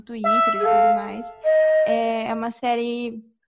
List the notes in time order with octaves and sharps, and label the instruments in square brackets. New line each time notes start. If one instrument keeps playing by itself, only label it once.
[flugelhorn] E5
[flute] G#4
[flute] A4 [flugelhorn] F5
[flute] D#5